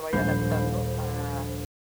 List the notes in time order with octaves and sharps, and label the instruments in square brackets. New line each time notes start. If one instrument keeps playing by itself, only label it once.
[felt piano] D#1 A#1 B5 G6 C7